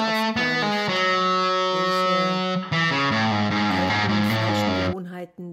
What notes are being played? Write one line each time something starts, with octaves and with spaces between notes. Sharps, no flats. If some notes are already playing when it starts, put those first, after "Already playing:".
Already playing: A3
B3
G#3
F#3
E3
C#3
A2
G#2
G#2
F#2
G#2
G#2
A2
G#2
F#2